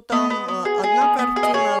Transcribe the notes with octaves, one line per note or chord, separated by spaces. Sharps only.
B3 D#5
B3
B3
G#4
G#4
B3
B3
G#4
D#5
G#4 C#5